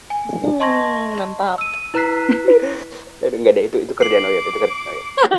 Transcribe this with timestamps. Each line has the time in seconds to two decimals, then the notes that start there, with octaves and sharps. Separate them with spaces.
0.10 G#5
0.60 D#5 A5 C6 C#6 G#6 A#6
1.58 E6 D#7
1.94 E4 B4 A#5 F#6 B6 C7
4.01 D6 C7 F#7